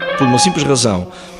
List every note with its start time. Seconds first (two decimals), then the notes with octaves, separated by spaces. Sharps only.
0.02 C5
0.08 C#5
0.15 D5
0.21 G#5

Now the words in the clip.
por uma simples razão.